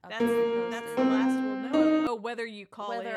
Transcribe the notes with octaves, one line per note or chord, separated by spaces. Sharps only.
A#3
C4
D#4